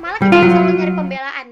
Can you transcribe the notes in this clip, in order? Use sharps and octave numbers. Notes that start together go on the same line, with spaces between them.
G3
F4
F#3